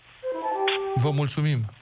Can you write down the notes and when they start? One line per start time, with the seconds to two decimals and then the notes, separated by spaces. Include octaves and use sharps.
0.23 C5
0.33 E4
0.43 A5
0.53 G4